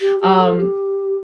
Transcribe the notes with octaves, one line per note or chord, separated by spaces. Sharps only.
G4
G4
A4
G4